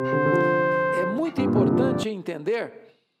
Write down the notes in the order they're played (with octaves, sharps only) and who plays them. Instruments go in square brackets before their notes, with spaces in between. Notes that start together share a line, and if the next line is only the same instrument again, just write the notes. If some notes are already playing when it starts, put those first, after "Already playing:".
Already playing: [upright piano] C3 [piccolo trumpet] C5
[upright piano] D3
D3
F3
G2
A#2
C3
D3
[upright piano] F3 [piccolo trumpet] D5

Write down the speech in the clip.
é muito importante entender